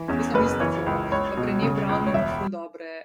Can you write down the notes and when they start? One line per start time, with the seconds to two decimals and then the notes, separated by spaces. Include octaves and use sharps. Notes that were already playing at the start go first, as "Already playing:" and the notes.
Already playing: E3
0.08 E2 C#4
0.34 F#1 B4
0.60 E3 C#5
0.86 C#2
1.11 C#2 C#5
1.37 B2
1.62 C#3
1.89 C#2
2.07 C#5
2.14 E1 E5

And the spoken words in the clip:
jaz imam isto foro. Pa Brené Brown ima ful dobre,